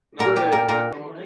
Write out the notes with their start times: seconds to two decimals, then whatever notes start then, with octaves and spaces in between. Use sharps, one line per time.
0.19 A#2 A#4
0.36 A#2 G4
0.52 A#2 A#4
0.68 A#2 A#4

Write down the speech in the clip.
Non, Que- mais d'accord, ok.